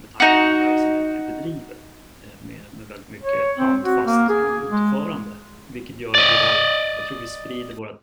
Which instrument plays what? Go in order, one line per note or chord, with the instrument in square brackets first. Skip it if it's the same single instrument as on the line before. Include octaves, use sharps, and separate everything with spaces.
[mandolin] D#4 F#4
[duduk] C#5
C4
F#4
A#3
G#4
G#3
[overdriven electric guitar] D5 D#5